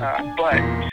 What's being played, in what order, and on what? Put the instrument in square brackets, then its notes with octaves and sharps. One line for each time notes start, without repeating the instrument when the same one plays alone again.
[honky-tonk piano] D4 G#5
[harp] E2 E4 F4 [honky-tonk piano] A#2 A#6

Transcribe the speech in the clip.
Uh, but